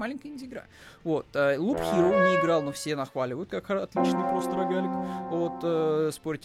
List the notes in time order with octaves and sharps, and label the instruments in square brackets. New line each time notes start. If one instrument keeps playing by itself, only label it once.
[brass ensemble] E2
C#5
[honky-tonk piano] F#3 C4 F4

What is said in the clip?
маленькая инди-игра. Вот. Э, Loop Hero не играл, но все нахваливают, как отличный просто рогалик. Вот. Э, спорить